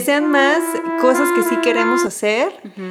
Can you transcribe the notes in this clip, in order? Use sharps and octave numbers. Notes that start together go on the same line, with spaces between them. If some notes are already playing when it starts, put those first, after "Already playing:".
F4
E4
E4
F4
E4
F4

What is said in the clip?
sean más cosas que sí queremos hacer,